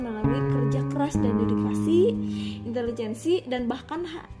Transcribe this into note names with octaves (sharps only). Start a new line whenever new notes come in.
C#3
G#2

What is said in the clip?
melalui kerja keras dan dedikasi, intelijensi, dan bahkan